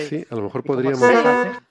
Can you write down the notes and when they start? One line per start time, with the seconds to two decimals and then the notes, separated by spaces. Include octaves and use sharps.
1.02 B3
1.13 A#3
1.23 B3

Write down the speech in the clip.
Y, Sí, a lo mejor podríamos. Sí.